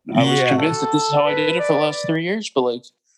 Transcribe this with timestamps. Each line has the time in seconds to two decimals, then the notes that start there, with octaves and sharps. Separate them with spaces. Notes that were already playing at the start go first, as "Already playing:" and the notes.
0.25 F#4
0.58 A4
1.25 B4
1.59 D5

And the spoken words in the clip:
I was Yeah. convinced that this is how I did it for the last three years, but like,